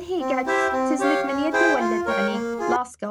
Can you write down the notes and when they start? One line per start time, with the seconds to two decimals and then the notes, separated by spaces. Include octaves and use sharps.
0.20 C4
0.46 E4 G4 C5 E5
0.73 C4
0.99 G4 C#5 F5
1.26 C#4
1.53 E4 G#4 C5 G5
1.79 F4
2.06 A#4 C#5 G5
2.32 A#3
2.59 F4 G#4